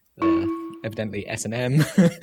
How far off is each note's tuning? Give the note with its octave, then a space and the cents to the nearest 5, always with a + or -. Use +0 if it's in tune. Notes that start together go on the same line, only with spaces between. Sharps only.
E4 +5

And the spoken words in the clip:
Uh, evidently S and M.